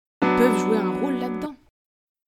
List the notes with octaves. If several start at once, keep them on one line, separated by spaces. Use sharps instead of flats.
F#3 B3 D4